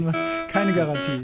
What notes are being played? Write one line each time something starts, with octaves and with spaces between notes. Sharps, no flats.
E4
E4
C#4